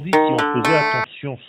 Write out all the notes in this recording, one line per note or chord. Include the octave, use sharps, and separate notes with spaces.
D#3
D3
A3